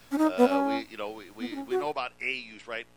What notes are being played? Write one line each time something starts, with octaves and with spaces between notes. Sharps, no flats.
C#4
D#4
B3
C#4
B3
D#4
C#4
F#4